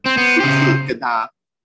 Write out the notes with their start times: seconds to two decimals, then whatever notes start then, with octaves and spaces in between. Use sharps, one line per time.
0.06 C4 C5
0.17 B3
0.40 C#3 G4